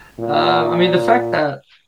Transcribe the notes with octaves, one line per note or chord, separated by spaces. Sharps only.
A#2